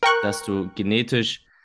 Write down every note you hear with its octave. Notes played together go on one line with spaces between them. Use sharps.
A#4 G5 C#6 F#6